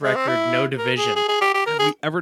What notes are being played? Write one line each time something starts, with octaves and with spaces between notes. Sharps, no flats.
G#3
C4
E4
A#4
G#4
G#4
G#4
G4
G4
A#4
G#4